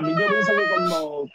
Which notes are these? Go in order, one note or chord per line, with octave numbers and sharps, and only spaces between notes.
E5
D#5
C#5
C#5
D#5
E5
E5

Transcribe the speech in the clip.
mí yo pienso que cuando,